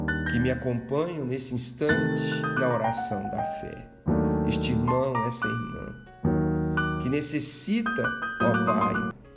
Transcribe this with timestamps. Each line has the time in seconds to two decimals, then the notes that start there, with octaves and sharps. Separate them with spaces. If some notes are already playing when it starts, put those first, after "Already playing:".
Already playing: D#2 D#3 G3 D4
0.08 F#6 A6
0.26 G6 A#6
1.89 C3 D#3 A3 F#6 A6
2.32 F#6
2.44 D#6 G6
2.56 D6 F#6
2.70 A#5 D6
2.84 G5 A#5
2.98 F#5
3.11 F#5
3.25 F#5
3.38 D#5 G5
4.06 D#2 D#3 F#3 A3 D4
4.88 A5 C6
5.15 A#5 D6
5.42 D6 F#6
6.23 D#2 D#3 F#3
6.77 D6 F#6
7.86 D#6 G6
8.04 D6 F#6
8.22 D#6 G6
8.40 A2 F#3 A#3 D#6 G6
8.54 D6 F#6
8.67 C6 D#6
8.81 C6 D#6
8.94 D6 F#6